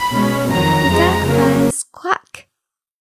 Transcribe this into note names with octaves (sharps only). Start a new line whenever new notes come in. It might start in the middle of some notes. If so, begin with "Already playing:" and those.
Already playing: B5
B2 G#3 C#4
F2 D#3 F#3 A#5
F2 F3 G#3
C#3 F#3 A#3